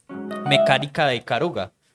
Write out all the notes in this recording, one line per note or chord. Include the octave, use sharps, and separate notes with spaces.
G#2 F#3 C#4
D#5
F#5
E5